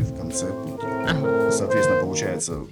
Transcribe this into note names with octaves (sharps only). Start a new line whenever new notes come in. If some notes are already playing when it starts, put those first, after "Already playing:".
Already playing: A2 A3 C4
C5
A2 A3 C4 A#4
A#4
D#3 A#3 C5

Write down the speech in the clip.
в конце пути. Ага. Соответственно, получается,